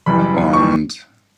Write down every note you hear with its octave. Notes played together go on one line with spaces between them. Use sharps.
F#1 F#2 E3 G3 B5
E3 G3 C#6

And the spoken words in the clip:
Und